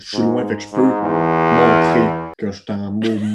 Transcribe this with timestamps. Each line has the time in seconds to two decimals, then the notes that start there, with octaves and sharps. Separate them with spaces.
0.13 G#2
0.73 G#2
1.02 E2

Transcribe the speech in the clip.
Je suis loin, fait que je peux montrer que je suis en beau,